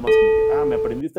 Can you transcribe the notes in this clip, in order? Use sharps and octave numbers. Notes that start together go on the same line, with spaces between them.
A4